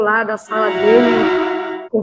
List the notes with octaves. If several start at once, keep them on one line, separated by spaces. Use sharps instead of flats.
G3 E4 F#4 F5 F#5 A#5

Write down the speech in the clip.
lá da sala dele, ficou